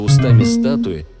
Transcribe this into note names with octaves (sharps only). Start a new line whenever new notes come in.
C#3
C3
A#2
A#3